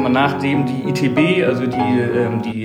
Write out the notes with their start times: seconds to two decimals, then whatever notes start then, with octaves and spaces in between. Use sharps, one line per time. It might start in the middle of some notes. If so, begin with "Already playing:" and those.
Already playing: F#2 C#3 G#5
0.22 F#3
0.54 B2 F#5
0.85 F#3
1.17 F#3 D#5
1.47 B2
1.73 F#5
1.79 G#2 G#5
2.11 F#3